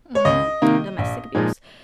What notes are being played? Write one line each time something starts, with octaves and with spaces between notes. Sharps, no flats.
C#5
C#2 D#5
C3 D#3 A#3 D#4
A#1
A#2 F3 G#3 D#4